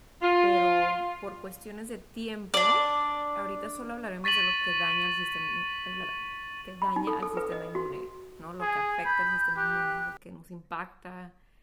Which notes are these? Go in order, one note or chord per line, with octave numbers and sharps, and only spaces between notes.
F4
D4 D5
C#6 A6 B6 D#7 F#7
B5
D#4
A4
A4
B4
D#5
F#4
G#4
B5 G6
G4 F#6